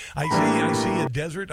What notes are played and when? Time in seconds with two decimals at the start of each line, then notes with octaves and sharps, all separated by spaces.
0.24 B5
0.31 A2 E3 G3 A#3 D4 A#5